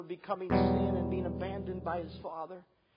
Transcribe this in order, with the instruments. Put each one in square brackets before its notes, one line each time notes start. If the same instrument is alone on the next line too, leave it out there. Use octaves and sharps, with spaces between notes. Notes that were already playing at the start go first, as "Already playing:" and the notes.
[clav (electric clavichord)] E2 B2 F#3 G3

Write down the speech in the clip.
of becoming sin and being abandoned by his Father.